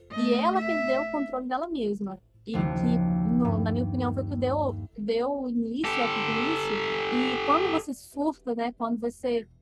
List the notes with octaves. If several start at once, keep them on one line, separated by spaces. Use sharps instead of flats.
A3 D#5
E5
F#1 D#2 F3
G2
G4 A4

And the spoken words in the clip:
e ela perdeu o controle dela mesma, e que, no- na minha opinião, foi o que deu, deu início a tudo isso, e quando você surta, né, quando você